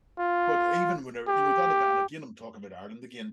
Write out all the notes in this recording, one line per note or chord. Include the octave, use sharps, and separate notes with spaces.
F4
G4